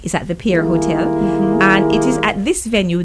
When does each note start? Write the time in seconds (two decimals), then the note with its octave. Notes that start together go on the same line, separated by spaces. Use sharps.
0.50 D#3 G3 G#3 A#3 E4 G#4